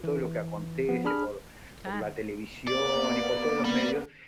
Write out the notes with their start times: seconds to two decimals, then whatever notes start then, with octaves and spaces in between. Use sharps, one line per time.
0.04 E3
0.89 F3 B3
1.05 D4 G#4 B5 F6
2.67 A#3 B3 D5
3.65 D5 B5